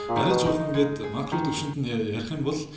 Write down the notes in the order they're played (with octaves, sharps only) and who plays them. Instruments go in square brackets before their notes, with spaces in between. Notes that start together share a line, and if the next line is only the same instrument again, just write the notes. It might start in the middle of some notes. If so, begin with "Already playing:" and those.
Already playing: [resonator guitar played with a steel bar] G#3 G#4
[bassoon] A#2
[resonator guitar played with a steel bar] D#3
[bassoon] C#3
B2
[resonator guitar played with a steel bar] D#4
G#3
G#4
D#3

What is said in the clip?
Арай жоохон ингээд макро төвшөнд нь ярих юм бол